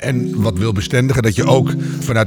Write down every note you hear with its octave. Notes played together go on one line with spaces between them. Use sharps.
D#3 F#3 C4 F#4
C#3 E3 C4 E4